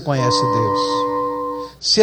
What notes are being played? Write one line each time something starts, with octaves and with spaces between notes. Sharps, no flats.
D4 B4 A#5 C6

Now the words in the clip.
conhece Deus. Se